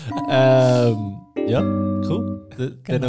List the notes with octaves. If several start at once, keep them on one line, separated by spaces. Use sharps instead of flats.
C#4 D4 F5 B5
C#4 D#4 F4 G4 A4 D5
G2 G3 B3 D#4 C#5 D6